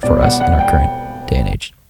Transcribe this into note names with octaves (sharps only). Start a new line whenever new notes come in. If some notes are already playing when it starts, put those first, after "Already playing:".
B2 G3 B3 D5
F#5
F#5
G5